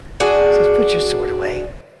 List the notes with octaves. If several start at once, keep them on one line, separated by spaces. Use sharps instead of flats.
D4 F#4 G#4